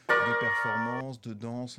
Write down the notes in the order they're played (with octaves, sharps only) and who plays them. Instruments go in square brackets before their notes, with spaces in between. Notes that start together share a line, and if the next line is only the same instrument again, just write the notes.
[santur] A#4 D5 C#6